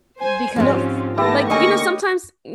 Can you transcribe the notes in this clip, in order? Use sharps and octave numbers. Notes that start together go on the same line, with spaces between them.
C5 G#5
G#2 F3 C4 C#4 F4 G4
D#3 A3 B3 E4 G4 A5 A#6
D3 A#3 C#5 D#5 G#5 C#6 A#6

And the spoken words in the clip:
yeah. because no. like you know sometimes